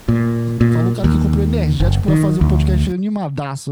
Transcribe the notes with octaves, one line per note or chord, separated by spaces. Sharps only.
A#2
A#2
D#2
F#1
D#3
D2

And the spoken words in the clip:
Falou o cara que comprou energético para fazer um podcast animadaço.